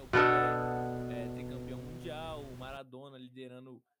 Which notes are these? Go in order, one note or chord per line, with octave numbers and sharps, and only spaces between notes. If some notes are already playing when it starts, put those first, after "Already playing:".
B2 B3 D4 A4